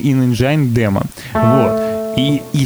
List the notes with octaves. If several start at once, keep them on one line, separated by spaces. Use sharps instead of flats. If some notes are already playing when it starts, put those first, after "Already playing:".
A3